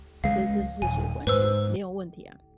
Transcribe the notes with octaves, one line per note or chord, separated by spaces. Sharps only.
C#2 G#3 F5
D#1 G#5
G#2 B4 C5 E6